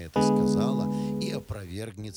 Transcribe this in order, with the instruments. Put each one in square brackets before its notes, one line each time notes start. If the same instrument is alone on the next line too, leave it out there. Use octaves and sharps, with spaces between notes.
[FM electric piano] D3 G#3 B3 G#4 B4